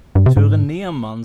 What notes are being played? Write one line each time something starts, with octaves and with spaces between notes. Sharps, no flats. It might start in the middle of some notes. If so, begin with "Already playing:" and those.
G2
C3
G#2